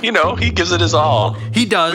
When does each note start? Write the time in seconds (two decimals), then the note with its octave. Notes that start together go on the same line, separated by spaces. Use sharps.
0.24 F#2
0.40 E2
0.70 G2
0.87 A2
1.02 A2
1.18 A2